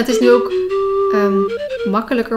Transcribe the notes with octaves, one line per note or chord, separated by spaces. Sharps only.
A4
F#4
G4
F#4
G4
A#4
D5
C5
A#4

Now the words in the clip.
het is nu ook ehm, makkelijker